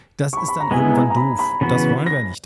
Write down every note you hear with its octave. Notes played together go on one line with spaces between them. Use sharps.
C#6
B5
B5
A#5
G#3 B3 E4 G#5
A#5
A#5
B5
B5
C#3 E3 B3 F#4
A#6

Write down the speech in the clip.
Das ist dann irgendwann doof. Das wollen wir nicht.